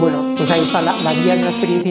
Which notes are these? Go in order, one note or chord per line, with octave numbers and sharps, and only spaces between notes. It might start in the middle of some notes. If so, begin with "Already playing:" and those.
Already playing: C4
C4
C#4
C4
C#4
C4
A3
A#3
B3
A#3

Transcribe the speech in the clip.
bueno, entonces ahí está la, vía de la experiencia